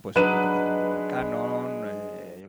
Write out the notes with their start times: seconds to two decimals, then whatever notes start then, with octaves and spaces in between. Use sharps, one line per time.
0.16 F#3 G#3 D4 D#4 B4 D#7